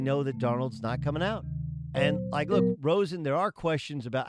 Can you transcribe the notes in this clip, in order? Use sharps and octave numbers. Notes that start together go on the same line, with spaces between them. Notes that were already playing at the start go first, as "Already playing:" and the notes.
Already playing: C3 E3 A3 B4
C3 E3 A3
D2 C3 D#3
D2 C3 D#3
A#2 F#3 B3 C5
A#2 F#3 B3 A#4